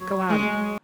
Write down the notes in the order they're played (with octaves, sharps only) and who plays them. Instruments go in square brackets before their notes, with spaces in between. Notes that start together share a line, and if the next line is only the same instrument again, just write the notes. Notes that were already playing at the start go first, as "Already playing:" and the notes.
Already playing: [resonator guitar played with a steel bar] F#3
[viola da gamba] G#3